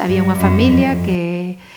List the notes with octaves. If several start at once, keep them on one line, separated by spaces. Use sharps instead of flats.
G2
F#2
F2